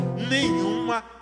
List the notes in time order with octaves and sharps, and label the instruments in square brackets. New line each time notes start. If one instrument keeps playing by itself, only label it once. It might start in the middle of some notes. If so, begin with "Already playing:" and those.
Already playing: [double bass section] C3 F3 B3
[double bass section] B2 B3 [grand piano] E4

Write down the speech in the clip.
nenhuma